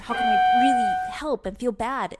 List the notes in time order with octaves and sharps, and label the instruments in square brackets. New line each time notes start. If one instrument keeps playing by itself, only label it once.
[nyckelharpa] F#5 G5